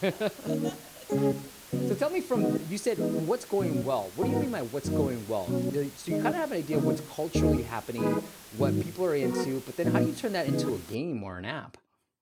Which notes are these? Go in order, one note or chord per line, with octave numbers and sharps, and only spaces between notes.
D#3 A#3 C#4
C#3 G#3 C#4 G#4
C#3 F#3 B3
D#3 G#3 B3 D#4 F#4
E3 G#3 B3 D#4
B2 F#3 C#4
G#2 E3 B3 F#4 A#4
F#2 D#3 F#3 A#3 D#4
B2 F#3 C#4
D#3 G#3 D#4
C#3 E3 A#3 D#4
D#2 D#3 A#3 D#4 G#4
E3 G#3 D#4 G#4 B4
G#2 D#3 F#3
F#3 B3 F#4 A#4
A#2 F#3 B3 D#4
C#3 E3 B3 D#4 G#4